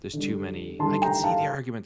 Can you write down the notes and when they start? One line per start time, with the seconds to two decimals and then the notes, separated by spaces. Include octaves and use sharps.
0.13 D3
0.19 G3
0.79 D3 G3 A5 C6
1.02 G5 A#5
1.23 F5 A5